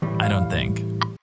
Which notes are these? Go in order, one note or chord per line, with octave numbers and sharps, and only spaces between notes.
A2 E3 G3
F5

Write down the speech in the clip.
I don't think.